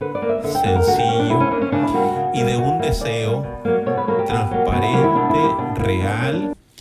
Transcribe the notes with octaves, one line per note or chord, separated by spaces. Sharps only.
D3 B4
D5
A#3
E5
D3 E5
G5
A#3 F#5
A#4
D3 F#4
G4
A#3 C#4
D4
D3 E4
C#4
A#3 D4
C#4
C#3 D4
E4
G3 A#3 F#4
F#4
C#3
G3 A#3
C#3 F#4
G3 A#3 E5
C#3 D5
G3 A#3
B2
F#3 A#3
B2 C#5
B4
F#3 A#3 A#4
G4
B2
F#3 A#3
B2 F#4
E4
F#3 A#3 G4
E4
B2 D4
E4
A#3
G4
B2 D4
A#3 E4
B2 D4
D4
A#3 C#4
D4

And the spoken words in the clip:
sencillo y de un deseo transparente, real